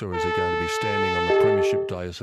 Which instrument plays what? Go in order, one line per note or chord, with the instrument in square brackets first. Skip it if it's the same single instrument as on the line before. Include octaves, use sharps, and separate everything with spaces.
[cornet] A4
[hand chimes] G4 D#5